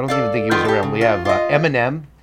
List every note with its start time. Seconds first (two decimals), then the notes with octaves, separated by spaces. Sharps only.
0.08 A4 D5 F5
0.51 D#3 B3 F4 G5
0.65 G4 A4
0.83 C#3
1.01 F4
1.25 F4 D#5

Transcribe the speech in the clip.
don't even think he was around. We have uh, Eminem,